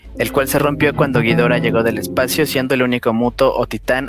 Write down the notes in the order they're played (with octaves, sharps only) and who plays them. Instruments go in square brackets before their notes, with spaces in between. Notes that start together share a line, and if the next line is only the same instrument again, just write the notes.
[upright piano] C4
G2
D#3
[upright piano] A#2 [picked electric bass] D3
[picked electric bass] D#3
[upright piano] A#2
[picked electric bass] D3
[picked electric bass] E3 [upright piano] C4
[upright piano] C#3
F#2
F3